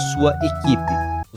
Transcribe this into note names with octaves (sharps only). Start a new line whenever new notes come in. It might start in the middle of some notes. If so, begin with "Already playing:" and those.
Already playing: C#3 F#5
E2
E2 E5
E3 G#5
E2 G#5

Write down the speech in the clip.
sua equipe. O